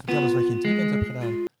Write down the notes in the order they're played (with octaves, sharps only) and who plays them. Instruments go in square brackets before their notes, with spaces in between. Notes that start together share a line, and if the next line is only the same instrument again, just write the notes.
[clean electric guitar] B3 [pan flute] F4
[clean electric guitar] G#3
[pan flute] F4